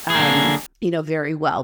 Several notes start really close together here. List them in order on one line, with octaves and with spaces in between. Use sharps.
G#4 A#3 D3